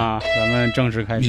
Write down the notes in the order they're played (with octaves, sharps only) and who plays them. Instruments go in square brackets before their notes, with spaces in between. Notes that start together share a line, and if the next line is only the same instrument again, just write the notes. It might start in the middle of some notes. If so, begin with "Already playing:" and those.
[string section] E5